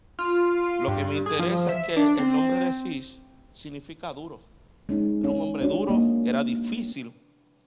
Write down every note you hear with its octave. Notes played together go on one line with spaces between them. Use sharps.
F4
G2
G#4
F3
E5
D4
C4
G#3 C#4 D#4
C#4
C#4 D4 F#4
A#3 D#5